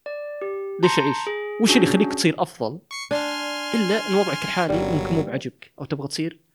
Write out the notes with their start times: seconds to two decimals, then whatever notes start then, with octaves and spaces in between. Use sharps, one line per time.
0.06 D5
0.42 G4
0.83 A5 A#5 C6 G6 A#6 C#7
1.27 G#4
1.67 C#4 D4 F#4 G#4
2.91 C#6 C7 C#7
3.11 D4 G#5 C6 F6
4.69 G1 F#3 G3 A#3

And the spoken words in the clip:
ليش أعيش؟ وش اللي يخليك تصير أفضل؟ إلا إن وضعك الحالي ممكن مو بعجبك أو تبغى تصير